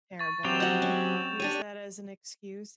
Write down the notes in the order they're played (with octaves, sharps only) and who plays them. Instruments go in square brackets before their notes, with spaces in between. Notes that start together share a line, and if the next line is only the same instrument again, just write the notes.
[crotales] C#6 A6
[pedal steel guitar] F#3 C4 G4 [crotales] E7 F7
[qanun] F#4 D#5 [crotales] G6 F#7
[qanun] C#4
[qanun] D4 G4 C#5 [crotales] A6 D#7